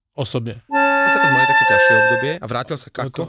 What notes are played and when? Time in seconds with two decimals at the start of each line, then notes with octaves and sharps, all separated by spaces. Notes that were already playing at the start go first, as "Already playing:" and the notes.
0.72 C#4 A5
1.63 C5